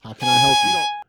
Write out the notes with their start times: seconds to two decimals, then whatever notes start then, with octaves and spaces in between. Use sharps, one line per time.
0.23 G#5